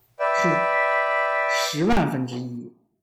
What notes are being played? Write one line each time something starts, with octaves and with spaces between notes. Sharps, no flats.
B4 D5 E5 G5